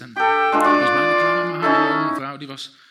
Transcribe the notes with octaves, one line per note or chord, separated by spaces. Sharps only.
G4 A4 G5
G#3 D4 F4
F4 D5
C#4 D#4 E4 A4